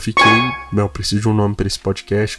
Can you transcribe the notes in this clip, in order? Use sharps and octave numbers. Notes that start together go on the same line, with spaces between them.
G#5 C#6